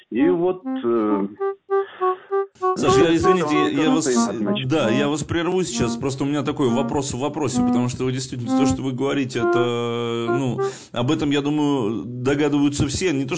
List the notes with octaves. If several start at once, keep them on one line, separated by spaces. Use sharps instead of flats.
C#4
C4
D4
G4
G4
F#4
G4
F#4
F#4
G4
F#4
F#4
C4
A#3
G#3
G#3
A#3
A#3
B3
C4
F4
F4
G4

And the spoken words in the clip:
И вот э, Саша, я, извините, я, вас, да, я вас прерву сейчас, просто у меня такой вопрос в вопросе, потому что вы действительно, то, что вы говорите, это, ну, об этом, я думаю, догадываются все, не то,